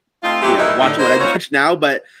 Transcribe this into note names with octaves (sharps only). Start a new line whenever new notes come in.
A3 C4 D#4 F4
F#3 G#3 C4 E4 G4
D#3 E3 G3 A#3 D#4 E4
A2 D3 D#4
A#3 E4 F#4 C5
C#4 D#4 F4 F#4 C#5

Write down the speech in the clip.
you know, watching what I watch now, but